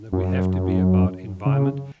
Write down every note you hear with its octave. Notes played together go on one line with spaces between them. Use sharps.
F#2
C#3